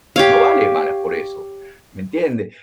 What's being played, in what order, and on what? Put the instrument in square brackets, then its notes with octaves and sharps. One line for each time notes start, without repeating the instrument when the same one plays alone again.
[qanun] G4 C#5 F5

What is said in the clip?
no vale más por eso. ¿Me entiendes?